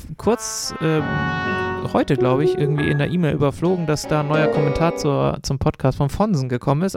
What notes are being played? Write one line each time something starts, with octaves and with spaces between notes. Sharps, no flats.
A3
C4
F#1 C#4 F#4
F#1 F#3 E7
F#4
F#4
G#4
G#6
G#3
F#2 G3 C#4
A3 C4 D4 A#4 F5
G#3 B3 C#4 G4 G#4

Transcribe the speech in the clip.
kurz ähm, heute, glaube ich, irgendwie in der E-Mail überflogen, dass da ein neuer Kommentar zur, zum Podcast von Fonsen gekommen ist.